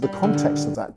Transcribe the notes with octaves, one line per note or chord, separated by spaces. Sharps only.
G3
A#2
D3
D#3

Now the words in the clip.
the context of that